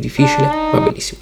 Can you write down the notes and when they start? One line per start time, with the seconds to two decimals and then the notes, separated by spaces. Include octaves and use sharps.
0.19 D4
0.51 D#4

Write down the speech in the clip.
difficile, ma bellissimo,